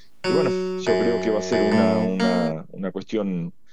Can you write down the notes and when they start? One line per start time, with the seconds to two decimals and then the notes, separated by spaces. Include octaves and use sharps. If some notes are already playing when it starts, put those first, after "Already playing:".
0.24 F#3
0.87 F#2
1.53 F#2
1.72 A2
2.20 A#3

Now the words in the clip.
y bueno, yo creo que va a ser una cuestión